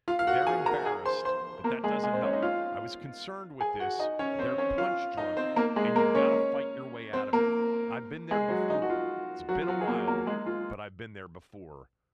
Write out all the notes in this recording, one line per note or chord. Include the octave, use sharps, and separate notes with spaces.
F4 F5
F5
F#4 F#5
F#5
G#4 G#5
A#4 A#5
G#4 G#5
C5 C6
C5 C6
A#3 A#4
G#3 G#4
G#3 G#4
C4 C5
C#4 C#5
D#4 D#5
F4 F5
G#4 G#5
F#4 F#5
D#4 D#5
C#4 C#5
C4 C5
C#4 C#5
F4 F5
D#4 D#5
C4 C5
A#3 A#4
G#3 G#4
A#3 A#4
C#4 C#5
C4 C5
A#3 A#4
G#3 G#4
F#3 F#4
D#4
F#4
F4
F#3 F#4
F4
F#3 F#4
G#4
A#3 A#4
A#3 A#4
G#3 G#4
F4